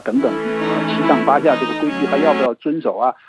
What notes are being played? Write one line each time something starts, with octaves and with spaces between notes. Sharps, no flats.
E3 A3 C#4 E4
D#4
E4
D#4
F#3 A3 C#4